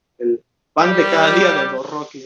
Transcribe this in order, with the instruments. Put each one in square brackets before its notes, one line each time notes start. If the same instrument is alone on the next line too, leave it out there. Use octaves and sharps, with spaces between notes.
[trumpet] G3 [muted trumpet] G4